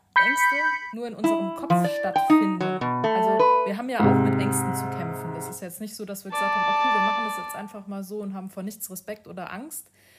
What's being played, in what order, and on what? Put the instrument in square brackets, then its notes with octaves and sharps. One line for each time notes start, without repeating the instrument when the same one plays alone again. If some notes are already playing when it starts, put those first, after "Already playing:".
[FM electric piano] B5 G6 B6 C#7
[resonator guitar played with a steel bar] E4
F3
D5
G5
D#4
F#3
B2
A3
B4
[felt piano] G#2 C3
[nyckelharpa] D5 A5